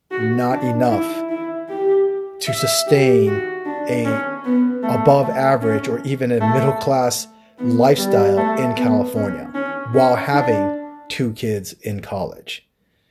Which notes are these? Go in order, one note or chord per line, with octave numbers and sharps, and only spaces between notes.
F#4
D4
E4
E4
G4
E5
G4
F#4
D4
C#4
B3
A3
A3
C#4
A3
B3
G3
A3
B3
C#4
C#4
C#4
D4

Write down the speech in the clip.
not enough to sustain a above average or even a middle class lifestyle in California while having two kids in college.